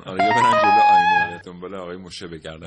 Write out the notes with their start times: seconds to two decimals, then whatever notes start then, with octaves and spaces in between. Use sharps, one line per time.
0.20 F5
0.31 A#5
0.42 B5
0.53 D#5
0.64 G#5